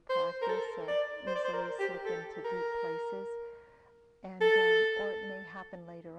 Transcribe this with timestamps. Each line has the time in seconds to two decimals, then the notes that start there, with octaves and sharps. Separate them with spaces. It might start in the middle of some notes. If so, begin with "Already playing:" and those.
0.10 C5
0.42 A#4
0.49 A4
0.88 D5
1.27 C5
1.36 D5
1.44 C5
1.53 A#4
1.79 G4
2.05 A4
2.45 A#4
4.41 A4